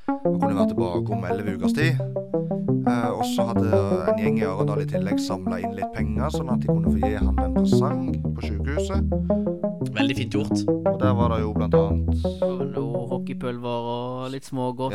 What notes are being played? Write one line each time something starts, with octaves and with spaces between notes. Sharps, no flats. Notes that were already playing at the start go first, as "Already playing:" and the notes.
C#4
F3
C#4
A3
A#2
A#2
A#3
A#3
F#3
A#3
C3
G3
G3
E3
G3
C3
B3
B3
B3
G3
G2
G3
F#3
A3
D3
D3
D3
D3
F#3
C#4
F#3
A#3
A#3
A#3
D2
D2
E3
D2
E3
D2
C4
C2
C4
G3
B2
C4
D#2
D#2
D#2
D#2
G3
D#2
F3
G#3
F3
G#3
C3
C#4
G#2
G#2
G#2
E3
G3
G#2
E2
E2
E2
E3
E2
E2
F#3
F#3
C#3
C#3
F#3
F#3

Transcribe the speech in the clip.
han kunne være tilbake om elleve ukers tid. Eh, og så hadde en gjeng i Arendal i tillegg samla inn litt penger, sånn at de kunne få gi han en presang på sykehuset. Veldig fint gjort. Og der var det jo blant annet Det var vel noe hockeypulver og litt smågodt.